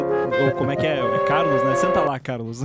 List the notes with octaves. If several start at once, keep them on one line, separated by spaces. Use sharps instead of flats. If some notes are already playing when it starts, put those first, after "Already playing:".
Already playing: C#3 F3
G#4
C3 F3 C5
C#5
C5
D#5
C3 G3 C#5
C3 F3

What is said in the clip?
ou como é que é? É Carlos, né? Senta lá, Carlos.